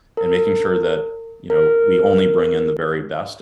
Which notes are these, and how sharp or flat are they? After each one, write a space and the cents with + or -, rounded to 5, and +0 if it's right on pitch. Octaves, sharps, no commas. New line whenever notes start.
A#4 -40
A#4 -10